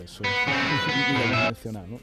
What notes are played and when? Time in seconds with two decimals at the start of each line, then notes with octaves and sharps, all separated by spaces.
0.24 B3
0.47 C#3 C4
0.68 B4
0.89 B3
1.16 A2
1.33 C#4 E5